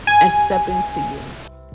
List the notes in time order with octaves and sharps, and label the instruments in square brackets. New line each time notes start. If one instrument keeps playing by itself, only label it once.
[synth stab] G#5